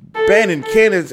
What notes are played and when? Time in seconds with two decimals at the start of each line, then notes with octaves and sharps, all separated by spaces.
0.15 A4
0.62 A4